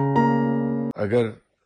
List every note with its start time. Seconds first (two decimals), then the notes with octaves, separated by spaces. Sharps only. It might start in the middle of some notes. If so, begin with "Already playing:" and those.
Already playing: C#3 A#5
0.15 A#3 A#5